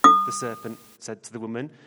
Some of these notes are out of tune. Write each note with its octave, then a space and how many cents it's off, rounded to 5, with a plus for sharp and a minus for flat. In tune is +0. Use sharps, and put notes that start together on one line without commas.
D#6 -30